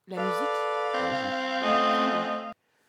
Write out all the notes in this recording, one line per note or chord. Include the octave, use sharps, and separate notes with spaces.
A4 B4 D5 F5
C4
A3 C#4 F4 D#5 F#5